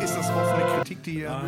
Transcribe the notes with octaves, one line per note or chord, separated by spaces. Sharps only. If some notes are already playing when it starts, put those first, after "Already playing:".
Already playing: A2 F3 E5 F5
A2 C5
B4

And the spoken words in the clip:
ist das offene Kritik, die ihr.